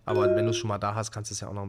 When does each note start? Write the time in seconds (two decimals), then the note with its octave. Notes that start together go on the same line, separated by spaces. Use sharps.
0.09 F#4
0.15 D#5
0.22 F4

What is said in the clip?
Aber wenn du es schon mal da hast, kannst du es ja auch noch ein